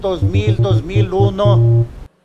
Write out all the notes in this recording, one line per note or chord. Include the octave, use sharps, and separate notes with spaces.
G2
G2
A2
A#2
A2
A2
A2
A#2